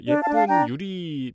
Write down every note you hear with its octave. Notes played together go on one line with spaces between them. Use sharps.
D4 D5
F5 A5
D4
F5 A5
D4 G5 A#5